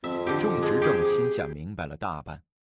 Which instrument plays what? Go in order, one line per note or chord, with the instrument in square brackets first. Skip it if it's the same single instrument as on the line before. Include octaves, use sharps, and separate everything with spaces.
[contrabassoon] F2 [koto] E5
[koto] D3 G4
G#3
G4 G#4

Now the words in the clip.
众执政心下明白了大半，